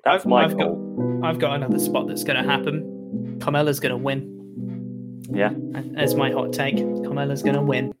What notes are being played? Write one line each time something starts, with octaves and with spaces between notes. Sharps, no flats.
D#3 G3 B3 D#4
B2 B3 F4 B4
D#3 G#3 B3 D4 F4
G3 C4 G4 B4
B2 G#3 B3
G3 D4 G4
B2 G3 B3
C3 D#3 B3 D4
B2 B3 D#4 G#4 C5
G#3 B3 F4
G#3 D4 G#4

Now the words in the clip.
that's I've, my I've goal. Got, I've got another spot that's going to happen. Carmella's going to win. Yeah, as my hot take, Carmella's going to win,